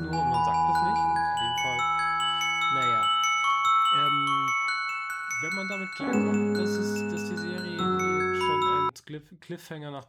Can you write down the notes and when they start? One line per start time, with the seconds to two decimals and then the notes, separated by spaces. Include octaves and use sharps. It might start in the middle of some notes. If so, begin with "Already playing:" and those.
Already playing: E2 E3 F#6
0.13 G#5
0.34 B5
0.54 G#5
0.75 F#6
0.96 G#5
1.16 G#6
1.37 F#7
1.58 C#7
1.79 E6
1.99 G#6
2.20 F#7
2.41 C#7
2.62 E6
2.82 E6
3.03 F#7
3.24 C#7
3.44 C#6
3.65 E6
3.85 F#7
4.06 C#7
4.27 C#6
4.48 C#7
4.68 F#6
4.89 E7
5.10 F#6
5.31 C#7
5.52 F#6
5.72 E7
5.93 F#6
6.00 C#4
6.07 B3
6.13 G#2 G#3 E7
6.34 E7
6.55 F#6
6.75 F#6
6.96 E7
7.17 E7
7.37 F#6
7.58 F#6
7.79 F#2 F#3 E6
7.99 C#7
8.20 G#6
8.41 B5
8.62 E6